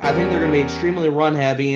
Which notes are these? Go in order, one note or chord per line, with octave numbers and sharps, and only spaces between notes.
E2 G3 C#4 A#4 D5 C#7